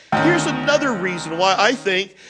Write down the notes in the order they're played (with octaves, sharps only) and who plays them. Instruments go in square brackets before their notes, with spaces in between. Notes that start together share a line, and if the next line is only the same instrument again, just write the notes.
[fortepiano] D2 [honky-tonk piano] D#3 C#4 D#4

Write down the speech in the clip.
here's another reason why I think